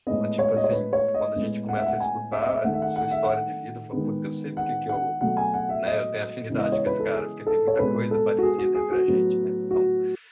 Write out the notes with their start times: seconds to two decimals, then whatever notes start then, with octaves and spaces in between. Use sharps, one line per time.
0.07 A2 G#3 B3 D#5
0.39 C#5
0.56 D#5
0.64 C#5
0.72 B4
0.93 C#5
1.14 D#5
1.36 A2 G#3 B3
1.68 F#5
1.77 E5
1.86 F#5
2.00 G#5
2.32 E5
2.42 D#5
2.50 E5
2.64 D#3 A3 F#5
2.73 E5
2.82 F#5
2.96 F#5
3.11 E5
3.24 F#5
3.93 D#3 G#3 B3
4.57 F#5
4.89 F#5
5.21 B2 F#3 A3 F#5
5.37 G#5
5.54 F#5
5.69 E5
5.86 D#5
6.49 C#3 E3 G#3 B3
6.59 D#5
6.72 C#5
6.86 B4
7.00 A4
7.14 G#4
7.47 A4
7.67 C#5
7.79 B2 G#3 B3 B4
8.11 A4
8.38 F#4
8.43 G#4
8.58 F#4
8.75 G#4
8.91 F#4
9.07 A2 F#3 B3
9.71 F#4